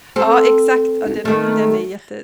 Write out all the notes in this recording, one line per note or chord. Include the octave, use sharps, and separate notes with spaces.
C4 A4
D#3 A3